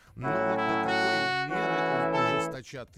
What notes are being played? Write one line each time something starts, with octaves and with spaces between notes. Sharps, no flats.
A2 F#3 C#4 E4 F#4
E4
F#4
E3 A3 C#4 E4 F#4
A4